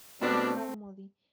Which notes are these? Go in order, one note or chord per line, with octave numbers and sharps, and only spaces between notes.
B2 G3 A3 C4 D4